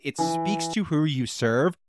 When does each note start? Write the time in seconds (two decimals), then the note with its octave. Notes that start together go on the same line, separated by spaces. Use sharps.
0.18 E3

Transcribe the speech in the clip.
It speaks to who you serve.